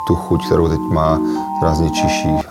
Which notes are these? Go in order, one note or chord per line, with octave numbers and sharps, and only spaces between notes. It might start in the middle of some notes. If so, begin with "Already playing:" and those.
Already playing: A5 C6
F#3
A#3 D#4 F#4
F#3
A#3 D#4 F#4
G3 G5 A#5
A#3 D#4
G3 D#5 G5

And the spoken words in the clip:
tu chuť, kterou teď má, která zničíší